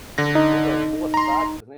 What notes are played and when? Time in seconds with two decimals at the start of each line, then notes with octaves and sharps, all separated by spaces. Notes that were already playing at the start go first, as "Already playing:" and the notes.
0.18 D3 A#6
0.35 D#4
1.14 A#5 C6